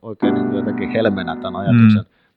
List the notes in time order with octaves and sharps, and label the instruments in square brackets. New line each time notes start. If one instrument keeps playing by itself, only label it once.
[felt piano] C2 B2 A3 D4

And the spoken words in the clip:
oikein niin kuin jotenkin helmenä tämän ajatuksen. Mm.